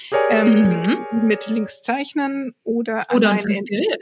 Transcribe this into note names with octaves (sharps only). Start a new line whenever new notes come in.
G4 G#4 A#4 C#5 D5 G#5